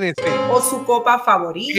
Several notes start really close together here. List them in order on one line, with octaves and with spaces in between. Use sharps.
C5 C#4 C4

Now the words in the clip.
O su copa favorita.